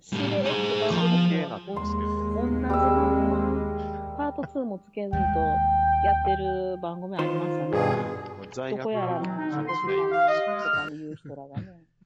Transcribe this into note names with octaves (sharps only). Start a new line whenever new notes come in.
A2 G3
G#4 C5
F3
D#2 G#3 A#3 C6
G3 E5
D#2 G3 G#3 G5
D#3 F4 C5
G2 B2 G#4
B2
C4
F#3
D#4
D3
C6
G4
F5
D#5
G#3
F6